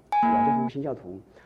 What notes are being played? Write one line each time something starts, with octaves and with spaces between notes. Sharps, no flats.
G#5
A#3